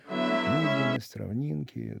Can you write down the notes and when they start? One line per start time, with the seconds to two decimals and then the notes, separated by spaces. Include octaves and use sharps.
0.10 D3 F#3 B3 E4 E5
0.61 G#3 C#4 E4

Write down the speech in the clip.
угу. низменность, равнинки.